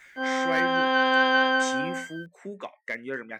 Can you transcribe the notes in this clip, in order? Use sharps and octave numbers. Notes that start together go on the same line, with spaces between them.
C4 G6